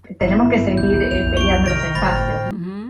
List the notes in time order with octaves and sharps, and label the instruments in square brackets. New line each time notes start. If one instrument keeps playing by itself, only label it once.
[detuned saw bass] G#1 [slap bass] G2 [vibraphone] B3 E4 E5
[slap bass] C#2 A#2 D3 [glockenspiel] G6
[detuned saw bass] B1 [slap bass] F2 F#3 [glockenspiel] F7
[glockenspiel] C#6 D7
[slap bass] C3 [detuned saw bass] D#3 [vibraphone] D#5 [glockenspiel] F6 A#6 D7
[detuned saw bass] G1 [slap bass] A2 D3 G3 [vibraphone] C5 G5 [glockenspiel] B5 A6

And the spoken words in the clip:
Tenemos que seguir eh, peleando los espacios.